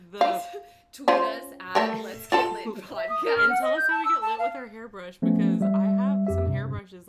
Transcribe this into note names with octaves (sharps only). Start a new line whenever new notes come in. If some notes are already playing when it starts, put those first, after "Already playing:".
F5
C#4 F4 C5
A3 A4 A#4
F4 A4 A5
E5
D#6
A#4
F6
F#5
D#5
G6
A5
E6
A5
F5
F3 A3 B3 C#4
G3 E5
F2 G4 E5
G2 C3